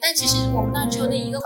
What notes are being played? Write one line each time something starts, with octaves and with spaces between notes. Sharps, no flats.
C2 A#2 C4
A#3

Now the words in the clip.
但其实我们那儿只有那一个。